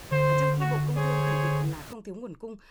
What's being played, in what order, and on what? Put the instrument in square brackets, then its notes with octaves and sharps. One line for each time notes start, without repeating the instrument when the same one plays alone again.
[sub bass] D3 [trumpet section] C5
[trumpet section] F#4
G#4 C5 C#5